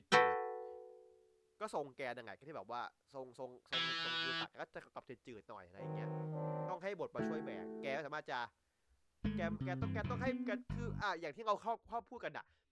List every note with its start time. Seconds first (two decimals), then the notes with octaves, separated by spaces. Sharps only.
0.12 F#4 A4 B4 G5
3.74 E3
5.78 D#3 E3 F#3 C4
6.32 F#3 C4 D4
7.18 A3 E4 F#4 G4
9.24 G#1 G#3 A3
9.60 C3
9.81 G2 E3 C4
10.04 C2 F#2 A2 C3
10.26 B3 C4
10.69 G1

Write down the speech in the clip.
จืดๆก็ทรงแกยังไงก็ที่แบบว่าทรงทรงทรงจงกิวตัดก็จะกำกับจืดๆหน่อยอะไรเงี้ยต้องให้บทมาช่วยแบกแกสามารถจะแกแกต้องแกต้องให้แกคืออะอย่างที่เราเข้าเข้าพูดกันอะ